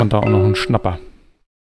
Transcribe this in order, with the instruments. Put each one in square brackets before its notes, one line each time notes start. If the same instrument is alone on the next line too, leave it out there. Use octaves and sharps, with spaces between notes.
[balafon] F#4 D5